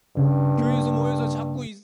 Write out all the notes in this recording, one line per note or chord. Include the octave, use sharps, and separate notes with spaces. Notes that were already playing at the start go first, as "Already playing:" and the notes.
G2 C#3
A#3